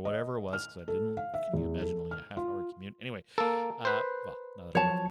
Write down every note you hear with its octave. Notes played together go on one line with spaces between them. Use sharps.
D#5
F6
A4
F5
E5
E2
A4
F6
F4
A#3 A4 A#4
B4 C5
F3 F#3 C#5 A5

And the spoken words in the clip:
whatever it was, because I didn't. Can you imagine only a half hour commute? Anyway, uh, well, now that I work from